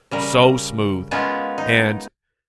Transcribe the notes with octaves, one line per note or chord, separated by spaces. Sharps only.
C#3 G3 A#4
G#3 B3 C#4 F4 A#4
D#4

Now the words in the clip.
so smooth, and